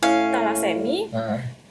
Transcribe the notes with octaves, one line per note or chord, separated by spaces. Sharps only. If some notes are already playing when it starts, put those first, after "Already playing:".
A2 C#4 E4 E5 F5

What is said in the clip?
talasemi, Heeh.